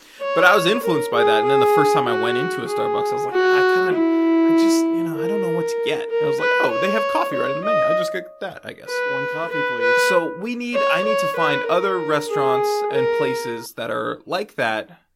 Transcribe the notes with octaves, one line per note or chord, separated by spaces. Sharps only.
C#5
A#4
G#4
G#4
F#4
G#4
F#4
E4
A#4
A#4
B4
C#5
C#5
D#5
B4
B4
B4
C#5
C#5
B4
A#4
G#4
A#4